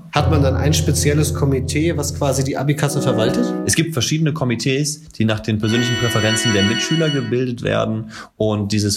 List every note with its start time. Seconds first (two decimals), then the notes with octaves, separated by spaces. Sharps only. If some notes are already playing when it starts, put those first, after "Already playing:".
0.15 D#1 F2 C3 F#4
2.89 E3 F#3 B3 C#4 D#4
5.66 E4 F#4 F#6